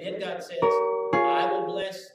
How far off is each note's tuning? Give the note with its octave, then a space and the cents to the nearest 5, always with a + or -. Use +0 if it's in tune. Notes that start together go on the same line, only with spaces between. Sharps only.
G4 -40 A#4 +0 C#5 +35
F4 +0 G#4 +10 C#5 +0